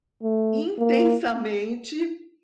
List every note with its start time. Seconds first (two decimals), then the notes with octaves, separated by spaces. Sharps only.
0.23 A3
0.78 A#3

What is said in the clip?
intensamente,